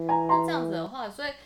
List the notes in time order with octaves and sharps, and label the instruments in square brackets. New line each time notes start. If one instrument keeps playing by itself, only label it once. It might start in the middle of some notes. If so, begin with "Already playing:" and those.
Already playing: [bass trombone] E3
[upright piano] G#5 A#5
A#5 C6